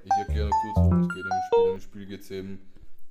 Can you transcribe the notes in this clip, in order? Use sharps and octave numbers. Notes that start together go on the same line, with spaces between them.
G5
D2
A5
F2
F3
F6
F#5
A#4